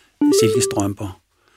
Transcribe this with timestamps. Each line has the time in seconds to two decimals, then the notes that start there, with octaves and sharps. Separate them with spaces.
0.21 D4
0.32 G4
0.39 A4
0.55 G4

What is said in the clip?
silkestrømper.